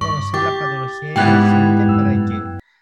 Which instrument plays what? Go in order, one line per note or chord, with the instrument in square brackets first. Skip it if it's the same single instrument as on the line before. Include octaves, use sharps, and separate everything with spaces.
[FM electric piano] G2 [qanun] D5 [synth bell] C#6
[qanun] G4 [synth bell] D6 [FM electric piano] A6
[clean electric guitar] G#2 G3 [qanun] B3 E4 G4 [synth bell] G5 F#6 G#6
[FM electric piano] F#2 E6